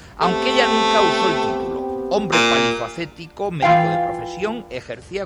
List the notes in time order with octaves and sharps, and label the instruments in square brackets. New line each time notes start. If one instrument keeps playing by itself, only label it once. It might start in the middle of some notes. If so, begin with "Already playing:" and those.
[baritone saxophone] A3 [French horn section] B3 C4 G4
[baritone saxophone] A#2
[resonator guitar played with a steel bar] E3 F4 F5 G5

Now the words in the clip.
aunque ella nunca usó el título. Hombre palifacético, médico de profesión, ejercía